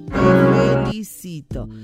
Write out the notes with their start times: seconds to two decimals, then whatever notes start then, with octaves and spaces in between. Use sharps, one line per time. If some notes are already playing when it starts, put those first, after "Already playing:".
0.13 C2 F#3 G#3 C#4